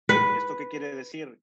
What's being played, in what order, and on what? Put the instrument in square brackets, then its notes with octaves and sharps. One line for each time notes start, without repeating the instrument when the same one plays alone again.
[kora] B4